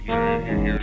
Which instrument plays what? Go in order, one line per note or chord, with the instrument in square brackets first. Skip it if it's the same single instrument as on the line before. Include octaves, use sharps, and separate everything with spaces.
[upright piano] E2 B2 F#3 [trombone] A#3
[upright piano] G#2 E3 G#3 C#4